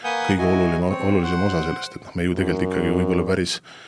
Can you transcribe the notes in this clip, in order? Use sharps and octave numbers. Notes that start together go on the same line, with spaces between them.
A#3 B4 F#5 G#5 D#6 G6
E4 F#4 D#5 G#5
C4 C#5
C5 F#5
F#2